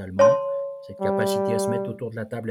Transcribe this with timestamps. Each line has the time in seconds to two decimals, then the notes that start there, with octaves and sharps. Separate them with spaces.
0.19 C#5 A5 C6
1.01 G3